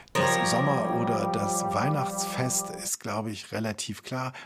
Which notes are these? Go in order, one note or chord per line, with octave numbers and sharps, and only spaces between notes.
F3 G3 A#4 C#5